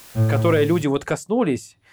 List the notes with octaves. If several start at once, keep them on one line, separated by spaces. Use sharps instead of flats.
A2